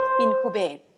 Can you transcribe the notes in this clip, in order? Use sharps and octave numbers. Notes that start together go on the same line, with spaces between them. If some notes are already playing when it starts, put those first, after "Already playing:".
Already playing: C5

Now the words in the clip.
incubate